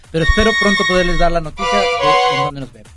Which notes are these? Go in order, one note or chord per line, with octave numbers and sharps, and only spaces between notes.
C#6 A#6
B4 F5 D6
B4 C#5 F#5 C6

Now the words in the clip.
Pero espero pronto poderles dar la noticia de en dónde nos vemos.